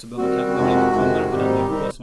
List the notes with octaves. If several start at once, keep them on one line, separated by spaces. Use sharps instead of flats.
D#3 G3 C4 F#4
F2 C3 D#3 G#3
F2 C3 D#3 G#3
G#2 D#3 G3 C4 D#4 G4
D#3 G3 C4 D#4